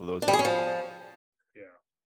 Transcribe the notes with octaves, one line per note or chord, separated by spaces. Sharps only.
D4
G3
G#4
C#4
F3